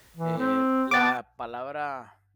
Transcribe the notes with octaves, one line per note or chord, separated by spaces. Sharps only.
E3
C4
B3 D6 A6